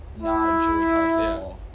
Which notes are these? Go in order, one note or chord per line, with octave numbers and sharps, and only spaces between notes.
E4